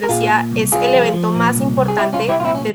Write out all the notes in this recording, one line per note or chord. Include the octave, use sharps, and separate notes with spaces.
A#4
A#2 F4 G#4
A#2
C2
C2 F4 G#4
F3
F3
A#2
C2
C2
G#4
C2 E4 G4
C#4 F4
C2
E4 G4
A#2 F4
C4 E4
C#4